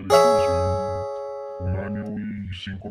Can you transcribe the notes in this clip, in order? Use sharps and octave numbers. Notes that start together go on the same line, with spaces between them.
G#4 C#5 E5